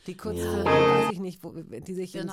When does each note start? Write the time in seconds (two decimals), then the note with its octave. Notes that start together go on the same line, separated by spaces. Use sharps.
0.25 F2
0.66 C#3 A3 D#4 G#4 A#4 D#5